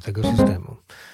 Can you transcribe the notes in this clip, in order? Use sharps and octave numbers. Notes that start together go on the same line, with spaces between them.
A#3 C#4
G#3 C4